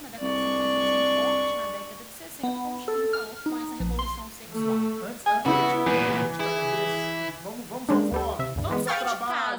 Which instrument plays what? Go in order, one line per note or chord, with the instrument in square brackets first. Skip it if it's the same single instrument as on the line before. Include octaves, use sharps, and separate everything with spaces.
[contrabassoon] C2 [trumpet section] G#3 D4 C#6 [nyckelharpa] D5
[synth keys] B3
A4
F6
D#4
A#1
C6
[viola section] A3
[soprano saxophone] G#5
[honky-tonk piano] C#3 E4 [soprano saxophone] B3 [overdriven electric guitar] F#4
[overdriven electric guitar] E2 A#2 [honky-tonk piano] E3
[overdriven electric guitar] E4 [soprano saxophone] G#4
[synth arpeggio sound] G3 G#3 A#3 C#4 D4
D2 G3 A4
C3 E5
D2 G2
E3 G#3 B3
F5 G5 C#6 F6 A6